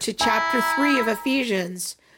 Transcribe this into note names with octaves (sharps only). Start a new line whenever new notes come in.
E4 G#5 A#5